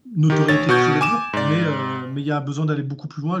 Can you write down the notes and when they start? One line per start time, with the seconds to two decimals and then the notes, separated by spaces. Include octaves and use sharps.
0.30 D#3 G4
0.48 A1 C#5 A6
0.69 B2 F#4 C#6 G6 G#6
1.01 G#5 D6 E7
1.33 G#2 D5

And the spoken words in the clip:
notoriété pure et dure, mais euh, mais il y a besoin d'aller beaucoup plus loin